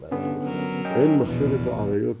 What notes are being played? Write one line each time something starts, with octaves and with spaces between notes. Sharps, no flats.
G2 D3 B3 C#4
F#3 A#4
C#4 D#5 G5
A#1 E2 B2 E3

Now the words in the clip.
אין מחשבת האריות